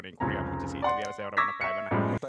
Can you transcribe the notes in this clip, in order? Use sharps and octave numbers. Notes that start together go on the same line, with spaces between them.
F1 C#2 F3 C#4 A#5
D5 F#5 C6
C#6 D6 E6 G#6 A#6 B6
E5 C#6 C#7
F#2 A2 F3 G3 G#3